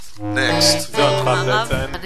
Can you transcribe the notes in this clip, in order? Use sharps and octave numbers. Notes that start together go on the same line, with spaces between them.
G#2
A#2 E3
C3 A3 D4
E4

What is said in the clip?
נקסט. זהו, אני חייב לציין.